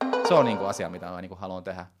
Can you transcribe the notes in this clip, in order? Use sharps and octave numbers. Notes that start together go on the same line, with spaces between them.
C4
B4
A#4
D5